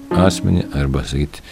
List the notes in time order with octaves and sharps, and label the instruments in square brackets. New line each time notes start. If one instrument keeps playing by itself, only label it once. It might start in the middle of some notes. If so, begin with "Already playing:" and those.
Already playing: [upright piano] C#4
[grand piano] F3 [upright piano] D#4
[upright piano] C#4